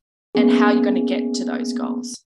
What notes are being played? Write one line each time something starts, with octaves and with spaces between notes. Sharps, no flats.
A#3 B3 C#4 G#4